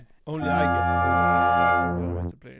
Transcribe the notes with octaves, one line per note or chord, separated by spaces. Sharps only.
F2 D5 F5 G#5